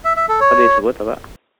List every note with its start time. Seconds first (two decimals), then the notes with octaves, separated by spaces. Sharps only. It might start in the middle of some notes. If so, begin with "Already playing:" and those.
0.05 E5
0.17 E5
0.29 A4
0.41 C#5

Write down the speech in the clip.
kok disebut apa